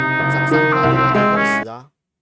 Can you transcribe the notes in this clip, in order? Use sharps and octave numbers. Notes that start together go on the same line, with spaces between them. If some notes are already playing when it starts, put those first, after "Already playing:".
Already playing: F#1 C3 D#4
F#1
D#3 D#4
C4
C2
C4
G#3 C4
C#4